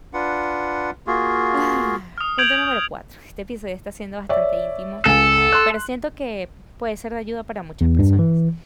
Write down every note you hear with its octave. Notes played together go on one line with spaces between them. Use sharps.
D4 F4 B4 F#5
A#3 F4 F#4 G#4
D#6 F6
G6 G#6 D7 F7 F#7
C#5 D5 E5
C#2 A4 G#5
C6 F#6
E2
G2
E3